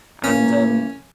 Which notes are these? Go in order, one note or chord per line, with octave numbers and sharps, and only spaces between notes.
C#3 E3 A#3 C#4